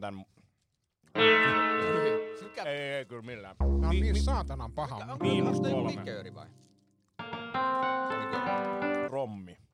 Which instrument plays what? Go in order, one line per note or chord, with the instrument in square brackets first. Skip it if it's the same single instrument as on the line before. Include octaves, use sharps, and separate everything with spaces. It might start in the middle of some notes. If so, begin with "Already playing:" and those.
[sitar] G#2 A3
[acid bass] C#2
[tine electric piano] G#2 C3 F3 G3 D4 F4
[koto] A#3
A#3
C4
F#5
A4
B3
G3
D4